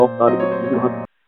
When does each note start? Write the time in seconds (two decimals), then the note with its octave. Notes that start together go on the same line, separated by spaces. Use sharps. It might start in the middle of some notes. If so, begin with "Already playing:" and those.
Already playing: A#2 C5
0.27 F#3 C4 D#5
0.40 C#5
0.51 C5
0.64 C#5
0.73 A#2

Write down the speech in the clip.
auch gerade beschrieben hast,